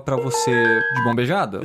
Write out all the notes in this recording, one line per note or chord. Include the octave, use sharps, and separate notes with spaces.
A#4
A5
G#6
G6
G6
B5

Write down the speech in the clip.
pra você de mão beijada.